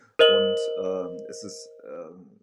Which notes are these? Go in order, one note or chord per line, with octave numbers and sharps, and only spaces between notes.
A#4 C5 D#5 F#7